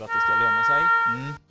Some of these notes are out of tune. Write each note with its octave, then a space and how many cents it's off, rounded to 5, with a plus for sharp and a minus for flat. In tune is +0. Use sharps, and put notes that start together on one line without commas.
A#4 -20